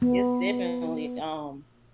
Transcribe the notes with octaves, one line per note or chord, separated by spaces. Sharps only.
B3